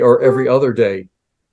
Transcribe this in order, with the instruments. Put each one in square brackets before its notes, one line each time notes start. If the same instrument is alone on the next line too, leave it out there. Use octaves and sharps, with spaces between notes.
[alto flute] G4